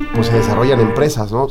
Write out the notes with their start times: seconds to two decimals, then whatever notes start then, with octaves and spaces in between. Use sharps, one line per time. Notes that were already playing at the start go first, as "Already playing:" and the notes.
Already playing: D4
0.14 A#2
0.34 G3
0.55 G3
0.76 A#2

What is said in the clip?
pues se desarrollan empresas, ¿no?